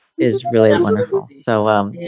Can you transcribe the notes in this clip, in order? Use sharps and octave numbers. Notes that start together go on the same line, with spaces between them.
E4
G4
F5
E5
D5
F4
A4
B4
G4